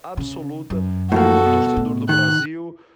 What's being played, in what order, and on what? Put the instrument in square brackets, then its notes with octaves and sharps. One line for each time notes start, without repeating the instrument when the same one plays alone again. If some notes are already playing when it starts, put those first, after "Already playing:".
[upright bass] C#3
F#2
[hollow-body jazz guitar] A2 F3 A#3 [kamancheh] F#4 A4
[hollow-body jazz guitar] B2
[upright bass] A2
[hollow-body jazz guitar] D#3 [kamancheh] F#6